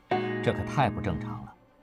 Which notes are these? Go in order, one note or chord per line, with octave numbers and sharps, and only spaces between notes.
A#2 G#3 D#4 F#4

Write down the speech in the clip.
这可太不正常了。